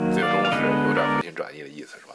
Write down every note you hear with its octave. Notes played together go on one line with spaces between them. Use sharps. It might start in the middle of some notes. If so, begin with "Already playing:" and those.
Already playing: D#3 F#3 A#3
D5 F5
F5
D3 G#3 B3 B4 D#5
A#4 D5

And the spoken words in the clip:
最终是有点回心转意的意思，是吧？